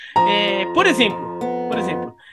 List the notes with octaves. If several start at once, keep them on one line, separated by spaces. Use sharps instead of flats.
F3 A#5
F2
F3
F2
B3
F2